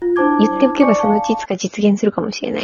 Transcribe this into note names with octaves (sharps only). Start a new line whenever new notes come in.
F4
D4 E4 C5 A5 D6 G#6
D5 G#5 C#6 D6 C#7
F5 A5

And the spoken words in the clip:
言っておけばそのうちいつか実現するかもしれない。